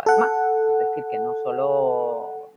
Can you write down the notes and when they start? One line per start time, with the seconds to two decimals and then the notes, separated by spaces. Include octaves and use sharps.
0.06 A4 F#5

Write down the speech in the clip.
además. Es decir, que no solo